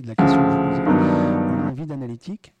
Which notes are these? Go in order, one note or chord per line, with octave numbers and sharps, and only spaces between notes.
D2 C#3 F3
G2 D#3 F#3 B3 D4